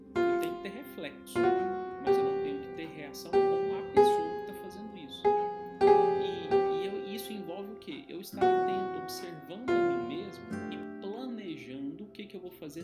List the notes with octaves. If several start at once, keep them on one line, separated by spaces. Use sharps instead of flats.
F4
F4
F#4
G4
G4
G#4
G#4
G4
G#4
G4
F#4
F4